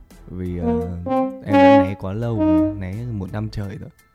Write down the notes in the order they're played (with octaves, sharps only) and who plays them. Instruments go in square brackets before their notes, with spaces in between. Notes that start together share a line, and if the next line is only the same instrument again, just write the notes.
[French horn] A#3
C4
C#4
D#4